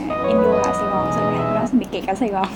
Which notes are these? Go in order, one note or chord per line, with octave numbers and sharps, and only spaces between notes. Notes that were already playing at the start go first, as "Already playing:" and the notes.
F#2 E3 B3 D#5
C#5
B4
D#5
E2 B2 G#3 D#4
E5